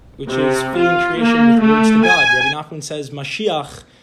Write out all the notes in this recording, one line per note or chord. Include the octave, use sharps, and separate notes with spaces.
C3
F4
A#3
A3
G#5